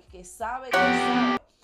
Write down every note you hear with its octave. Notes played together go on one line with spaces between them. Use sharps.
F2 B3 G4 A#4 C#5 F#5 F#6